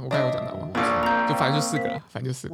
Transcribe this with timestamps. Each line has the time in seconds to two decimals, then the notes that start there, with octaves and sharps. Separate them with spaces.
0.11 D4 D#5 E5
0.75 A#1 A#2 G#4 A4
1.03 A#3 C4 A#5 G6
1.76 B6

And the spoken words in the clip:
我刚才有讲到吗？我不知道，就反正就四个了，反正就四个。